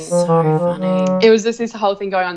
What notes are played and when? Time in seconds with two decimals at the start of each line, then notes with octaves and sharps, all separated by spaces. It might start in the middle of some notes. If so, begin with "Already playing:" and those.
0.11 F3
0.28 E3
0.43 D#3
0.59 F3
0.75 F#3